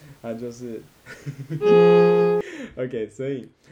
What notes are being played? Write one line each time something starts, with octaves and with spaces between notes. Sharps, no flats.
F3 G#4